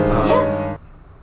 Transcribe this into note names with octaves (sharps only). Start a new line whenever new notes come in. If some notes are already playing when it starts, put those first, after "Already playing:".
Already playing: G2 D#3 G#3 C5
C#5 D#5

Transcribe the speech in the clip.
Um, Yeah.